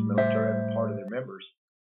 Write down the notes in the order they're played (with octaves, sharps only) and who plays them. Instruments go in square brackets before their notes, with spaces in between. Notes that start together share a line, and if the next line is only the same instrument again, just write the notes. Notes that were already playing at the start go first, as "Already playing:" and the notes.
Already playing: [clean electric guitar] A2 G3
C5 E5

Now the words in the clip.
military on the part of their members.